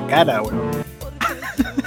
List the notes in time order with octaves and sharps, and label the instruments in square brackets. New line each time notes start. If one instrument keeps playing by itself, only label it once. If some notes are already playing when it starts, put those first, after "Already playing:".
Already playing: [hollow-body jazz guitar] B2 G#3 B3 E4 [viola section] C#4
[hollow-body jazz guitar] A2 F3 A#3 [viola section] D3 D4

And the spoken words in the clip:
cara, weón.